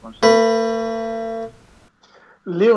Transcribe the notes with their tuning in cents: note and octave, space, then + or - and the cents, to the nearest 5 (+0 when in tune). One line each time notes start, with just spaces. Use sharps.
A3 +45 B4 +0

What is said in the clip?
conseguir. Leo